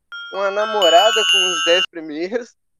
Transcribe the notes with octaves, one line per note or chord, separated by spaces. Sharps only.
F6
C#6
E6 G6
C#6 F#7
F#7
F#6
F7
C#6 F7
E6 G6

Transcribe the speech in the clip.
uma namorada com os 10 primeiros,